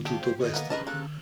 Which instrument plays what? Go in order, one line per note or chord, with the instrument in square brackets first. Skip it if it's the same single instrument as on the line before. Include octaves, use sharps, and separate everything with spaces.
[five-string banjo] G4 [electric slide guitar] G#4 D5 F5 [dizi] A5
[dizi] C5
[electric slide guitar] F#4 A4 C#5 [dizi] D#5
[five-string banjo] A#3 B3
[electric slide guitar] C#4 G4 G#4 [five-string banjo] A#4 D#5 A5 [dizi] B4
[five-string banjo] A#3 A4 [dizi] F#6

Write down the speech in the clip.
tutto questo.